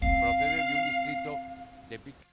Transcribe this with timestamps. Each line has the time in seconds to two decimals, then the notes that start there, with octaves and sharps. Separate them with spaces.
0.02 C4 F5